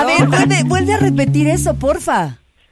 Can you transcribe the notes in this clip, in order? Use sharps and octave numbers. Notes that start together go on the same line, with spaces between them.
D3 C#4
C#4
D3
B3
F#2
C#4
C#3 C#4
C#3
D4
C#2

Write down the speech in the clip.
a ver, vuelve, vuelve a repetir eso, porfa.